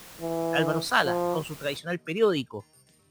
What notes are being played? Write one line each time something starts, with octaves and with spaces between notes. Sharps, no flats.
E3
F3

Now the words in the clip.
Álvaro Salas, con su tradicional periódico.